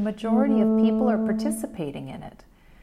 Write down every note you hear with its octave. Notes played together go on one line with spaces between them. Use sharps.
A3
A3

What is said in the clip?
majority of people are participating in it.